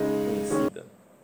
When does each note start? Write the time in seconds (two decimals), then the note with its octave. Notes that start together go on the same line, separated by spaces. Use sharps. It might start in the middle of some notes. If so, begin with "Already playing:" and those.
Already playing: C#3 G#3 D#4 G#4
0.50 D#3 G#3 C#4 G#4